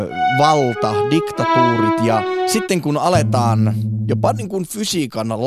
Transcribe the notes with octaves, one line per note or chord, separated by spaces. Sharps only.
F#5
G#4
E4
F#4
A2 G#3